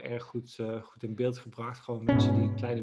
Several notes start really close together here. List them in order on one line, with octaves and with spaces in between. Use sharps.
C#4 B2 G#2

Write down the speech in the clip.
wel erg goed, uh, goed in beeld gebracht. Gewoon mensen die een kleine